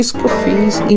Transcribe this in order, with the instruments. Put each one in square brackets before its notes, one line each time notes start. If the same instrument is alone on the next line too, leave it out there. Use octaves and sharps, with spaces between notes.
[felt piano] D#1 A#5 [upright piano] E3 F3 C#4
[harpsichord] A3 D#4 [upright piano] B4 C7
[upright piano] E1 C#7 [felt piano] B4
[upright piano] A1 G#2 G3 [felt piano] E4 D5 G#5